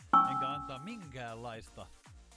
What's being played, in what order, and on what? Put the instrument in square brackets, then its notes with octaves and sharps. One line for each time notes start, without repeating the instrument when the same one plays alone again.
[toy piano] C#4 G#5 C#6 E6